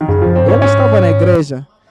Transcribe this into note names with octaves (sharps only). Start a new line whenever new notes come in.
D#3
F#2 C#3
F#2 F3
C4
G#2
C#4
C#4